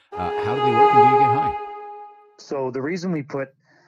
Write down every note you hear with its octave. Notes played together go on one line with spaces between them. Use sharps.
G#4